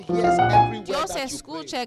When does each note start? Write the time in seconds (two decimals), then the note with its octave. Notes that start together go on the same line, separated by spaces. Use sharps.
0.09 F3
0.23 F3 F5
0.39 A#1 F#5
0.53 G#5